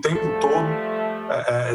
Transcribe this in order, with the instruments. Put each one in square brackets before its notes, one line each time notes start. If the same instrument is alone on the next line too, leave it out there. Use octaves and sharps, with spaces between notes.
[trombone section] F3 G3 A3 [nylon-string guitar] A4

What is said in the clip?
tempo todo. É,